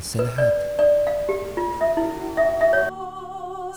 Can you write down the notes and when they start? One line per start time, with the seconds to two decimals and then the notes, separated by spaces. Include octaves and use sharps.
0.19 B4
0.38 D5
0.79 D5
1.07 F5
1.29 G4
1.57 F4
1.81 E5
1.97 E4
2.37 E5
2.61 E5
2.73 C#5